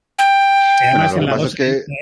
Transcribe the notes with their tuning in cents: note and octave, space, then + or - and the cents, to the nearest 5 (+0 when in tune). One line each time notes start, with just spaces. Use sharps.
G5 +10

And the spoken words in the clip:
Además Bueno, en la que 2, pasa es